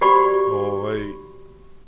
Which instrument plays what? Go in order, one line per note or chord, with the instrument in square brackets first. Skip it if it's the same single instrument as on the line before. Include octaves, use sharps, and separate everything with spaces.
[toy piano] F#4 G4 C5 D5 B5 C#6